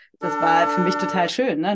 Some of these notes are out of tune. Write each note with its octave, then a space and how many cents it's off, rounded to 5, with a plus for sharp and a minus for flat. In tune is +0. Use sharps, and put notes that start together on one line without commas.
D4 +0 A4 +35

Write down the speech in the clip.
das war für mich total schön, ne?